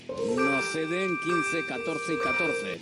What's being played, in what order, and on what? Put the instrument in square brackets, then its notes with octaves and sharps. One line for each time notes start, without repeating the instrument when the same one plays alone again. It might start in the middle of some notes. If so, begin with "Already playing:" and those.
[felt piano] C5
A#4
A4
[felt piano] G4 [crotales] D6 G6 D7
[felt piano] G4 [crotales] D6 G6 D7
[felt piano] A#4
A#4
[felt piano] C5 [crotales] D6 G6 D7
[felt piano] A#4